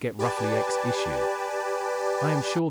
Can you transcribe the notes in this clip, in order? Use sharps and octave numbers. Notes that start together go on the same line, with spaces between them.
G4 B4 D5 G#5 A5